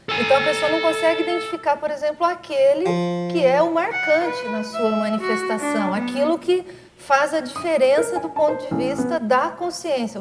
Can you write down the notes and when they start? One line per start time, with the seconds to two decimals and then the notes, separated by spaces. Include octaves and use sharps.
0.09 A4 G#5
2.86 F3
3.92 F#5
4.24 B4
4.74 E5
5.21 F#4
5.59 D4
5.95 B3
7.56 D#6
7.98 A#4
8.16 G#5
8.36 A5
8.48 C5
8.71 A1
8.98 B3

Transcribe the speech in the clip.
Então a pessoa não consegue identificar, por exemplo, aquele que é o marcante na sua manifestação, aquilo que faz a diferença do ponto de vista da consciência.